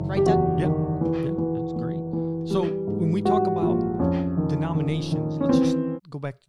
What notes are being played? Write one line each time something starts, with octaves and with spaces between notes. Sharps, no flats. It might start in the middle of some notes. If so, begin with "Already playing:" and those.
Already playing: F#1 D#3
G4
E2 F#4
D#3
E3
E3
E3
E3
G3
G#2
G3 F#4
A#1 F4
F2 C#4
D#3
D#3
D#3
C#4
E3 C4